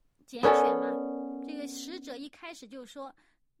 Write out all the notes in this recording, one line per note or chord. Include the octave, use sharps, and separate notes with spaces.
B3 C#4 A4 A#4 D5 G#5